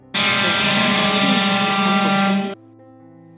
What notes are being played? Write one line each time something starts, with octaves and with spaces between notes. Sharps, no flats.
G3 G#3